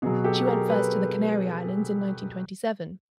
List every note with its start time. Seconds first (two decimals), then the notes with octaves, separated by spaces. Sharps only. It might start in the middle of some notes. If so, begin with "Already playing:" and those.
0.02 B2 F#3 F#4 G#4
0.24 G4 A4
0.47 G#4 A#4
0.69 A4 B4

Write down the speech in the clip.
She went first to the Canary Islands in 1927,